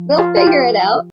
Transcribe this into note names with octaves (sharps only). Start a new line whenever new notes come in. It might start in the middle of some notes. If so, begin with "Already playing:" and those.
Already playing: F3
F4
F4
G4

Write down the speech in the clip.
They'll figure it out.